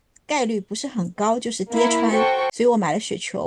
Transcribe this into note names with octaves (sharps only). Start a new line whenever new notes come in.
A#3 E4
F#4 A4 C5 G5 C#6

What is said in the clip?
概率不是很高，就是跌穿，所以我买了雪球。